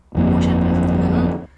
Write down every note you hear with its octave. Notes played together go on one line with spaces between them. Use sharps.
G1 F2 A#3